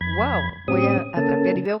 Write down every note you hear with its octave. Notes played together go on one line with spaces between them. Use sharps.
F2 B5 G#6
A2 C4 C#4 G4 D#6
C#3 A#3 C#4 A4 A5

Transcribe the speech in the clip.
wow, voy a, trapear y veo